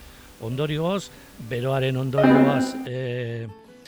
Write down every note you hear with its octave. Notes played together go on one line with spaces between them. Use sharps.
D#5
C4
B3
C4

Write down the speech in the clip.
ondorioz, beroaren ondorioaz e,